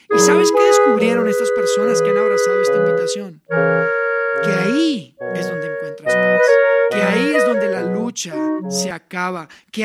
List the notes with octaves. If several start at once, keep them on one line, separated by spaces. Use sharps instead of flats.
A#2 F#3 E4 G#4
G#4 B4
A#2 F#3 G#4 B4
C#3 E3
C#3 E3
C#3 E3 A#4 C#5
C#3 E3
B2 F#3 A#4 C#5
B2 F#3 B4 D#5
B4
A#4 C#5
B2 F#3 B4 D#5
A#4 C#5
B4 D#5
A#4 C#5
B2 F#3 G#4 B4
D#4 F#4
C#3 F#3